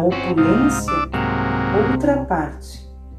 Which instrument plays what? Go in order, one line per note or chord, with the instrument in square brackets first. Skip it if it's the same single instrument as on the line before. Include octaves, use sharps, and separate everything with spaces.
[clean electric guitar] C4 C#4 F#4
[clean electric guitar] G#2 [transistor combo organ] C3 D#4 F4
[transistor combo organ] D4 D6 E6
[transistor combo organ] G#2 F#3 A#3 [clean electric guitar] C3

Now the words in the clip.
opulência, outra parte